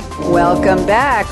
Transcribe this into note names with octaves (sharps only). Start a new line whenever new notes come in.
D#2 D3 F#3 A#3 D#4